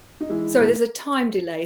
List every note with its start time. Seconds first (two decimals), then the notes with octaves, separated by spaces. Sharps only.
0.21 D#4
0.29 E3 G#3 E4
0.60 B2